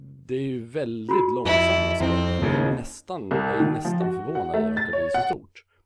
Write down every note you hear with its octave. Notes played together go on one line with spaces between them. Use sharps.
F4 F#4
F2 E4
F2 F3 C4 E4
D#2 C#3
C2
D#3
F3
F#4
F#5
A3
A6
C#5
F#5